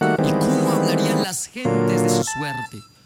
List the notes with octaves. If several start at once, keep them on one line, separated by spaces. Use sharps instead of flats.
D#3 G3 A3 A#3 F#4 F#5
D#3 E3 G3 G#3 B3 C4
A#2 D3 F#3 A#3 F4
A5